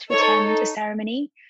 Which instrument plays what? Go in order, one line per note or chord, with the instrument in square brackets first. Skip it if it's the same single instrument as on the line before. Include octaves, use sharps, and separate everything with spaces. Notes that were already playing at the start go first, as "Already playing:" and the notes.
[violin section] D#4 A4 C#5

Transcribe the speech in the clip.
to attend a ceremony.